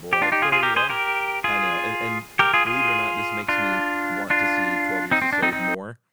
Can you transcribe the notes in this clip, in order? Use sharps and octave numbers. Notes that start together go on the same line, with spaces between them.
G4
D4 F4
D#4 G4
F4 G#4
F4 G#4
G4 A#4
G#4 C5
G4 A#4
F4 G#4
G4 A#4
F4 G#4
F4 G#4
D4 F4
D4 F4
C4 D#4
C4
D4
C4 D#4
C4 D#4